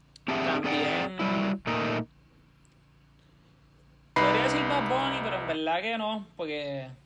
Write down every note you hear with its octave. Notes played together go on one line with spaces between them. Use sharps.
C4 D4 G4 G#4 E5 F#5
C4 G#4 D5 F#5 G5
F#3 G3 E4
A#2 A3 A#3 D#4 A#4
C2 D#4 B4 B5 C7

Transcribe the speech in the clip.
también podría decir Bad Bunny, pero en verdad que no, porque